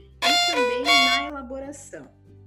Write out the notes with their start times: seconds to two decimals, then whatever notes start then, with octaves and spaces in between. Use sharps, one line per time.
0.22 F5
0.54 B4
0.85 F5 C#6